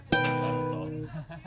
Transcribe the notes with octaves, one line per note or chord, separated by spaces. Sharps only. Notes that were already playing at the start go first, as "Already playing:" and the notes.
B2 D#3 B4 G5